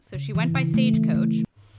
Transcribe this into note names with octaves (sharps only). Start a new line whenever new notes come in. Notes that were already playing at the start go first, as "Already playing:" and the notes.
C#3
E3
C#3
A3
E3
A3